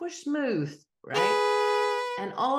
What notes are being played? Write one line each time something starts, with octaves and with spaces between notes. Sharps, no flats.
G#4 B4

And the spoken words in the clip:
was smooth, right? And all